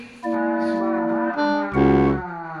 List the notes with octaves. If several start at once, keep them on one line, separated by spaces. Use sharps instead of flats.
A#3 E4 D5
D4
C#2 F#4 F#5